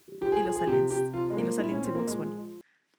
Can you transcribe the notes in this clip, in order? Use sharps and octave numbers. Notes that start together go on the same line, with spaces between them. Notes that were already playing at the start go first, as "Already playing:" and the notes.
F3 G4
G#4
F3 G#4
G#4
C3 G4
C3 G4
F3 F4
G#3
F3 A#3
A#2 E4
C#4
A#2 C4
A#3
F3 G#3
F3